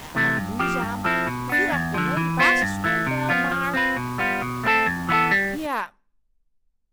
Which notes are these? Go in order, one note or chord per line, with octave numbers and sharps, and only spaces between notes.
C3 E3 A3
G2
F3 C4 G4
G2
F3 C4 E4 A4
B2
B3 D4
E2
D3 F3
E3
B3 F4 C5
G2
E3 A3
C3
F3 B3 F4
F3
C4 F4 B4
B2
G3 B3 F4
B2
A3 C4 E4 A4
F2
E3 B3 E4 A4
G3